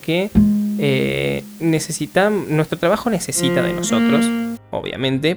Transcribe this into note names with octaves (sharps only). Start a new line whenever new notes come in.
G#3 F4
F3
A#3